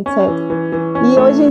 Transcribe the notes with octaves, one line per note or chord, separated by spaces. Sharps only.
C#4
E3
E3
E3
C#4
A3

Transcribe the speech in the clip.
etc. E hoje em